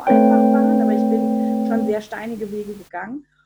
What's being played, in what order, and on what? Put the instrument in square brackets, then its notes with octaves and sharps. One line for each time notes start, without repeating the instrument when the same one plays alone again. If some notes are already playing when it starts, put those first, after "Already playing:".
[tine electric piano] A3 C4 B4 C#5 G5